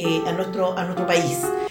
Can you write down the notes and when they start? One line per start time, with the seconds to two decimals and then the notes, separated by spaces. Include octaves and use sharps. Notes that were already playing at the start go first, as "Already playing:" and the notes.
0.04 G4 A4
0.97 F4 G4
1.43 F#4 G#4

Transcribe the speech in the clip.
a nuestro, a nuestro país.